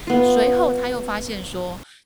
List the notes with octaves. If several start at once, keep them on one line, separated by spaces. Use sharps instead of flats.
B3 F4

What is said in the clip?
随后他又发现说。